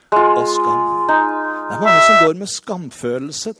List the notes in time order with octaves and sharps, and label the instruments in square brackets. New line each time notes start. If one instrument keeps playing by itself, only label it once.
[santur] G#3 F4
D#4
[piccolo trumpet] E5